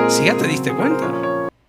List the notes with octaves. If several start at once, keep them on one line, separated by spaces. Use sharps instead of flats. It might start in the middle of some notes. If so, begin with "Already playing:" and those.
Already playing: A#2 G#3 C4 G#4 A#4
C#3 F#3 C4
G#4
A#4
C5
A#2 F3 A#3 C#4 C#5
C#5
C#5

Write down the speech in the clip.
Si ya te diste cuenta,